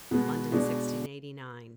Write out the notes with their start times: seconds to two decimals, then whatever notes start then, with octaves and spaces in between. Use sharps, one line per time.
0.11 B2 G#3 B3
0.52 B2 G#3 D4